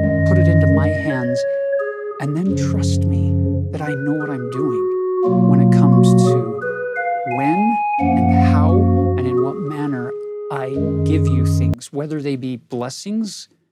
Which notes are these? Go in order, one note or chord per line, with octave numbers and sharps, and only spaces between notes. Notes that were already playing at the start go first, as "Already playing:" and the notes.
Already playing: F#2 D#3 G#3 D#5
C#5
G#4
F#2 C#3 F3
B4
G#4
F#4
B2 F#3 A#3 F4
F#4
G#4
B4
F5
G#5
F#2 F3 A#3 F#5
F#4
G#4
G#4
F#2 D#3 G#3